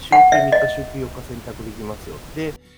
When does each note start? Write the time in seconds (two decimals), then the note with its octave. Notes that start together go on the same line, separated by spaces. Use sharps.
0.12 F#5
0.32 E5
0.52 D#5